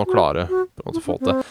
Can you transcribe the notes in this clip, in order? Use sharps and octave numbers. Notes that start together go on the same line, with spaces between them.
F#4
F#4
E4
D4
C4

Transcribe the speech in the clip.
nok klare på en måte få til.